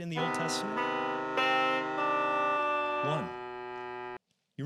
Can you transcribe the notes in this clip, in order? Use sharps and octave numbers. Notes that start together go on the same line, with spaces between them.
C3 D#3 B3
B3
C4
D4
B2